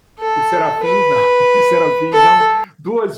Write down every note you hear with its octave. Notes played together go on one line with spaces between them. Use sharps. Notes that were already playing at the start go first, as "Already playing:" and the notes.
A4
B4
A4